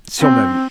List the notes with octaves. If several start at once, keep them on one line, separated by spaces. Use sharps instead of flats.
C4